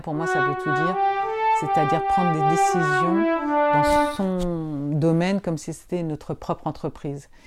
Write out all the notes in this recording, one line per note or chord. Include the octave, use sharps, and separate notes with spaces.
F#4
F#4
G4
A4
G4
G4
G4
F#4
E4
D4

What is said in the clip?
pour moi ça veut tout dire, c'est-à-dire prendre des décisions dans son domaine comme si c'était notre propre entreprise